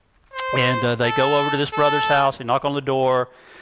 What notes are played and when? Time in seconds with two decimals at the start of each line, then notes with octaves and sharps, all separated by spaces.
0.33 C5
1.04 A4
1.74 A4